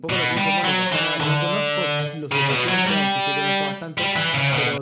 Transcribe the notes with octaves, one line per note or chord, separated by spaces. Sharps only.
B2
G3
F#3
E3
D3
C#3
B2
F#3
G3
G3
E3
C#3
B2